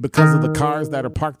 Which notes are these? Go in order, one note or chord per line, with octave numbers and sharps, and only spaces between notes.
D#3 A#4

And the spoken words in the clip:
because of the cars that are parked